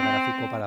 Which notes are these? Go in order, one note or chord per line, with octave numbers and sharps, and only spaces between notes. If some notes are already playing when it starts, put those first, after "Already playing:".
Already playing: C4